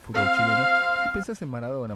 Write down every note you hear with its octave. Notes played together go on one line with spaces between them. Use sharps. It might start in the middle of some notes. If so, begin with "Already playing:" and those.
C4 F5